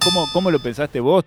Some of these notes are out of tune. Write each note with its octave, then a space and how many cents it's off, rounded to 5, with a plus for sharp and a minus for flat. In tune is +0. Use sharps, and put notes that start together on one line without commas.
A5 +0 D#6 +0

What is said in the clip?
¿Cómo, cómo lo pensaste vos?